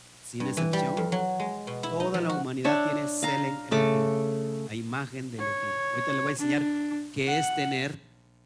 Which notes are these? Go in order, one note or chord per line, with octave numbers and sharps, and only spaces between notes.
G2
E3
G3
F2
F#3
G#3
B2
E4
D#4
F3
F#4
D4 C#5 E5
F5 A#5
C#3 A3 D6
C#5
D4
F#5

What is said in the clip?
sin excepción, toda la humanidad tiene Selen Elohim, a imagen de Elohim. Ahorita le voy a enseñar qué es tener